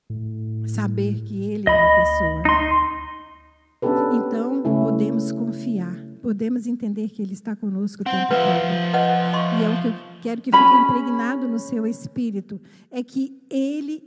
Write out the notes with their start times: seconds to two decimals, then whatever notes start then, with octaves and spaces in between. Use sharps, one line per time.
0.10 A2
1.67 D2 D#5 B5
2.45 D#4 C6
3.82 B3 C#4 D4 G4 A4 B4
4.65 C#3 A3 C#4 E4
8.06 C4 F#5
8.31 F3 B4 E5 F#5
8.93 B4 D#5 F#5
9.33 D#5 C6 C#6
10.52 C#4 G#4 B5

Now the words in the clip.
Saber que ele é uma pessoa. Então, podemos confiar, podemos entender que ele está conosco o tempo todo. E é o que eu quero que fique impregnado no seu espírito, é que ele